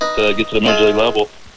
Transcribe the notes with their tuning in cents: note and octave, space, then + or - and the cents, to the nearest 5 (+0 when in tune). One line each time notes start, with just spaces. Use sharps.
D#4 +0 B4 -20
G#3 +35 F4 +5